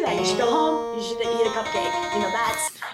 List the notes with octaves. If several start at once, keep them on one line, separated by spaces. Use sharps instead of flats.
F3
F#3
G#3
A#3
A#3
C4
D#4
F4
D#4
F4
D#4
F4
D#4
D#4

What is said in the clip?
that. You should go home. You should eat a cupcake. You know, that's